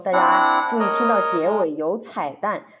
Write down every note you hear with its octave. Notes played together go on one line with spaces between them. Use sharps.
C4 D4 E4 F#5
A#4 C#5 D#5
G#3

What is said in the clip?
大家注意听到结尾有彩蛋。